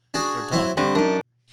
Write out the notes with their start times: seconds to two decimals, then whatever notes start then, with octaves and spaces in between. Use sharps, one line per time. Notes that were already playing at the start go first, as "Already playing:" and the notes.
0.14 D4 F#4 G#4
0.52 F#3 C4 E4
0.77 G2 D3 G3 C4
0.95 F#2 D4 D#4